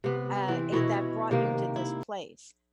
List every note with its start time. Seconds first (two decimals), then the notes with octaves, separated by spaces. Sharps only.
0.04 C3 B3
0.48 E3 C4
0.72 B2 E4 C#5 D#5
1.31 C3 D#3 A#3
1.76 E4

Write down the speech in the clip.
uh, that brought you to this place